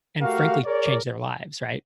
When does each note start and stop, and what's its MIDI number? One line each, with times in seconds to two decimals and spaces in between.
0.22 0.57 57
0.22 0.57 66
0.22 0.57 67
0.22 0.57 70
0.22 0.57 77
0.65 0.97 68
0.65 0.97 70
0.65 0.97 73
0.65 0.97 74